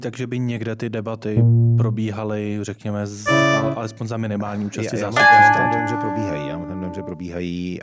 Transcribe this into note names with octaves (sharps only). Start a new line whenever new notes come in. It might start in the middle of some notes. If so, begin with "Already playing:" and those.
A#2
C#3 E4 D5
D4 G#5